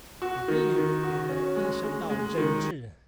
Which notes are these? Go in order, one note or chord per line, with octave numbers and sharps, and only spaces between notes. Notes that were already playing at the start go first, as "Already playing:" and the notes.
F#4
D#3
D#3
F#4
C#4
G#3
G#3
G#3
D#3